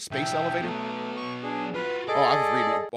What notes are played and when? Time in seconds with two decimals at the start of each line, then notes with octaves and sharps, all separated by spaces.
0.11 B1 E3 E5 G5
0.62 F#3 A3 B3
1.17 C#6
1.43 D4 G#4
1.74 F4 F#4 B4
2.08 G#4 A4 D5 D#5